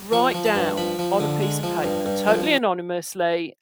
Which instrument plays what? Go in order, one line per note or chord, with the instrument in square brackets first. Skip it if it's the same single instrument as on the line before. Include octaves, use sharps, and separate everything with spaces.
[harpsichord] F3 C#6
F3
A5
G2
F3 B5
F3
D3
G#3
F3
G2
G2
F3